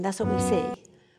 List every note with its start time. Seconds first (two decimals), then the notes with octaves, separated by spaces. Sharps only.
0.23 F#2 B3
0.38 F#2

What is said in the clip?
That's what we see.